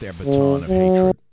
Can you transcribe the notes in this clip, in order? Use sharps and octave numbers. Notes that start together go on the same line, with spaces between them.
C#3
F#3